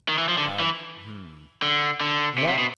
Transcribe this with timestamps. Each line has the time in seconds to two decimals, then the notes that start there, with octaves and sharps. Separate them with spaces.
0.09 D#3
0.18 E3
0.29 F3
0.38 D3
0.60 E3
1.62 D3
2.01 D3
2.38 C3
2.48 C3
2.58 B2